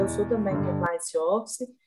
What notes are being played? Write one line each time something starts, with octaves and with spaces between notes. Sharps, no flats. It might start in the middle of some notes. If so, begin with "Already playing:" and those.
Already playing: E2 B2
G2 D3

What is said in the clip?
Eu sou também compliance officer